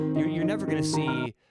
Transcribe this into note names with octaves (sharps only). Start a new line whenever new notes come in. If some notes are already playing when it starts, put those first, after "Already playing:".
Already playing: D#3 C4
D#4
D#4
D#3
D#3 A#5
F6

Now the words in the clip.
you're, you're never going to see